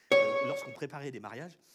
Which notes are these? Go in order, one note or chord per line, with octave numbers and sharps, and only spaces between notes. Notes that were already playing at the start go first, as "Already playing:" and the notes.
C#5